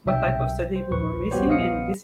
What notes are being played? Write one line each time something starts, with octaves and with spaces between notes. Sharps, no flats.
B1 C3 E5 G5
C5
A#1 D#2 B4 C#6
G3 B3 F#4 G4 C5 C#5
A#1 B3 D#5 F5 D#6 C#7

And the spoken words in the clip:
what type of study we were missing, and this